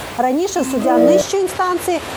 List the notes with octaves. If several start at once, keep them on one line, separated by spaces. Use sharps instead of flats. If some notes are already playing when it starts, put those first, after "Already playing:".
C4
D#4 E4 C#5 D5 E5
F#3 A#4 D5